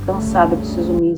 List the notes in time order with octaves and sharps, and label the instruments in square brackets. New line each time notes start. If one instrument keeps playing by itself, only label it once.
[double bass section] D2 C#3 A3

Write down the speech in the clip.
cansado, eu preciso me